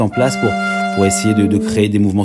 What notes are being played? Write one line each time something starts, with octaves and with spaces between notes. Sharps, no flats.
G3 F5
A3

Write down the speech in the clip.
en place pour pour essayer de, de créer des mouvements